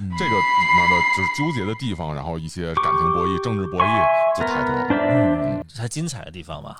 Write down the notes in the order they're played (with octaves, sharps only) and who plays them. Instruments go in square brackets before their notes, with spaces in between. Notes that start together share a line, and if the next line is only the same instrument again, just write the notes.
[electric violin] B5 C7
[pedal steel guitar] G4 C#6 D6
E5 G#5 C6 C#6
B3 A#4
D4 C5 D5 E5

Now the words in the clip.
这个里面的就是纠结的地方，然后一些感情博弈、政治博弈就太多了。嗯，这才精彩的地方嘛。